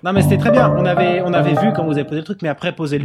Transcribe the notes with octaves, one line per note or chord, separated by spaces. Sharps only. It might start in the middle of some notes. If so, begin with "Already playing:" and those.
G1
D5
D2 C5 D#5
G#3 D5 F5
D3 D5 F5
D#5 G5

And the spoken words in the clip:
Non mais c'était très bien. On avait on avait vu quand vous avez posé le truc, mais après poser le